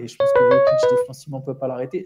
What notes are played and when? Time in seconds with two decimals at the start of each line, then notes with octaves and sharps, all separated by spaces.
0.20 C#5
0.36 B4
0.51 C#5
0.67 D#5
0.83 B4